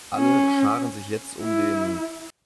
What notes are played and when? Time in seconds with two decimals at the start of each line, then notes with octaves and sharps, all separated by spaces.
0.16 C#4
1.42 E4